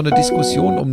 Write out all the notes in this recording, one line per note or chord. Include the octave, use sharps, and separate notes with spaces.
B3 F#5
F#3
F#2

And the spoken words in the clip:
eine Diskussion um